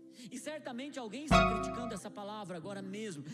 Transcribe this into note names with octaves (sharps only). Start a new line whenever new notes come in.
G#1 F#3 E5 F5 C#6 D#6